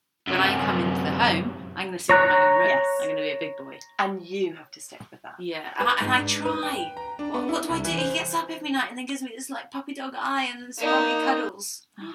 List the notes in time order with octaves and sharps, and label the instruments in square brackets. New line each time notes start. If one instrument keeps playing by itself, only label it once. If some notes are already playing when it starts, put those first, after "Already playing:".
[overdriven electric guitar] F#2 C3
[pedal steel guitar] C#5 A#5 F#6
[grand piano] B4
G#2
D4
B4
G5
A#5
D4
B3
E4
C2
E3
C5
[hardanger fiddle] A#3 D#4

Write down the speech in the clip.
when I come into the home, I'm going to sleep in my own room. Yes. I'm going to be a big boy. and you have to stick with that. Yeah, and I, and I try. What what do I do? He gets up every night and then gives me this like puppy dog eye and this mummy cuddles.